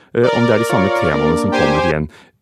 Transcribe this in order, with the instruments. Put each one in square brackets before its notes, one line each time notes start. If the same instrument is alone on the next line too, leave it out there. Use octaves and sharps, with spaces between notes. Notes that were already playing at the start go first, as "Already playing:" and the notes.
[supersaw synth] A#4 D5
[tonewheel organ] F4 C#5
A#3 D4
[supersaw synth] G4 C5 G#5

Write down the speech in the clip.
eh, om det er de samme temaene som kommer igjen.